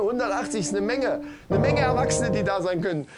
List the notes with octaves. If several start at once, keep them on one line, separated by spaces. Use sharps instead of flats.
D4
G#1 D2 D#3 C5 D5